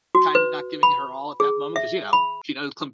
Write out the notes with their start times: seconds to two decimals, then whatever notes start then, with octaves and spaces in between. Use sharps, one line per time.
0.15 F#4
0.35 B4
0.83 B5
1.40 G#4
1.76 E5
2.13 B5